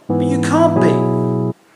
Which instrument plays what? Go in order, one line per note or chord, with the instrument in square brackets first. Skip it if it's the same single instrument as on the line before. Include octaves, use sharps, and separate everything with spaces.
[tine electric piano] G#2 E3 B3
B2 F#3 E4 G#4